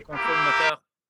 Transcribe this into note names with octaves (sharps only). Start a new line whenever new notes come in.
A#3 E4 G4